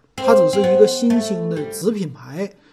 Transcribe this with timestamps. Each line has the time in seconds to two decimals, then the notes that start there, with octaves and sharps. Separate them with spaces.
0.18 C4
0.53 C4
0.64 B3
1.10 A3
1.56 G3